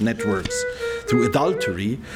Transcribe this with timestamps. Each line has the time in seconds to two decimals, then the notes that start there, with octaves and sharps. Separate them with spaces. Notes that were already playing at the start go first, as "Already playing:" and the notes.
0.19 A#4
0.49 B4
0.78 A#4
1.08 G#4
1.39 A4
1.57 B4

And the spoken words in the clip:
networks through adultery,